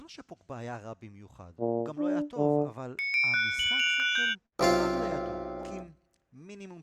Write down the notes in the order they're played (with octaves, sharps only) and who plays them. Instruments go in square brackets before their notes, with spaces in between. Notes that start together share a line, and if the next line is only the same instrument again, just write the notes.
[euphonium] A#2
D4
D3
[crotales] C#7
D7
F#6
F#7
F7
F#6
G6
[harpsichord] B1 C3 F4 F5